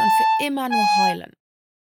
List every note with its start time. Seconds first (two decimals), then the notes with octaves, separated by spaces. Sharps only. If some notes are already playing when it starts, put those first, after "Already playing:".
Already playing: A5
0.72 G#5